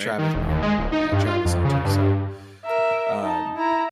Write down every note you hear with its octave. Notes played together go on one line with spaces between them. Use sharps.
D#3
E1
D#2
G#3
D1
D#4
G2
F4
F2
C#3
G2
A#4 E5
D#4 A5
E4 A#5